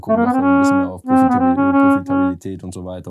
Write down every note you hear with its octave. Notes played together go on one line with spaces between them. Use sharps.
A3
A#3
B3
C4
C#4
C4
B3
C4
C#4
C#4
C#4